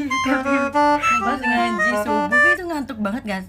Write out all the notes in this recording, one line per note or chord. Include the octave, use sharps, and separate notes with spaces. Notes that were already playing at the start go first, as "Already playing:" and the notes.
C6
C4
C#4
D4
E6
G4
A5
F4
D#5
G#3
D4
D5